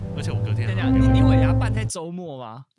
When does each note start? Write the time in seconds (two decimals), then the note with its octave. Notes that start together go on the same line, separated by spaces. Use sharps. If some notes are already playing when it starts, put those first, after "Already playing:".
Already playing: A1 G2
0.81 B1 A2 C4